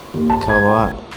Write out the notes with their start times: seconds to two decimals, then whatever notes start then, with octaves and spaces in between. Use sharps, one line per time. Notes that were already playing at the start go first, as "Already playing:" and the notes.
0.14 D#2
0.30 A5
0.49 G#6
0.68 G5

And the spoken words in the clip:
เขาบอกว่า